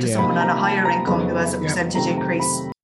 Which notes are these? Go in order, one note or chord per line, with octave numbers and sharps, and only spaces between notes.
C3 F3 A#3 D#4 B5
A#5
A5
A#5
F2 C#3 F#3 B3 D#4 B5
C3 D#3 F#3 A3 C4 A#5
A#5
B5